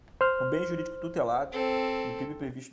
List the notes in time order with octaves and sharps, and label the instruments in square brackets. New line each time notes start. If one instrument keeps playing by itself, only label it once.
[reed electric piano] C5 F6
[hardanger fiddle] C4 A4